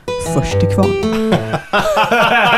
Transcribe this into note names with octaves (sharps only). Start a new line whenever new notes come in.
B4
E3
G2
G4
A3
A2